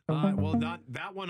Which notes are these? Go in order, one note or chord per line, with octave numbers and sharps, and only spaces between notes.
D#3
G3
G2
A#3